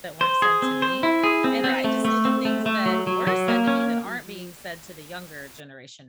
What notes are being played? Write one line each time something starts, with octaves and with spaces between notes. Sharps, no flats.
C5
G#4
C4
C5
E4
G#4
C4
C4
A3
A3
C4
A3
A3
F#3
F#3
F#3
A#3
C#4